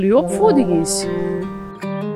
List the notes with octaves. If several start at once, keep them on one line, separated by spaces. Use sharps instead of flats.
F3
G3
F3
G3
G3